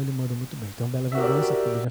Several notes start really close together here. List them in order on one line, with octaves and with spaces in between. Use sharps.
E5 F#4 A#4 G4 D5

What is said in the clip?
ele mandou muito bem. Então Bela Vingança, que também já